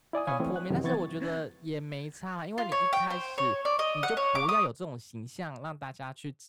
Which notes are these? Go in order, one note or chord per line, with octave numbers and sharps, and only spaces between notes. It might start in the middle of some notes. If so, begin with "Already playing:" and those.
E4 D5 G#5 D#6
C#5 F5 G#5 B5 C#6 D#6
E3 A3 C4 E4
F#6
F#2 C3 D#3 E3 F#3
E3 B3 C#6 G#6 A6
F4
C#5
G5
C5
C#5
D5
D#5
F#5
C#5
D6
D#6